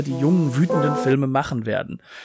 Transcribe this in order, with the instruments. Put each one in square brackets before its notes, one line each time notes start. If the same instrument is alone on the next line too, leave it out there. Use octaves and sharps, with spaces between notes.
[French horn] E3
[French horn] B3 [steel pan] A4 C5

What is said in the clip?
die jungen, wütenden Filme machen werden.